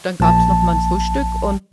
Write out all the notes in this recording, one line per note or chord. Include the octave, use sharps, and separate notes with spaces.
A#1 A5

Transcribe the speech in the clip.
dann gab es nochmal ein Frühstück und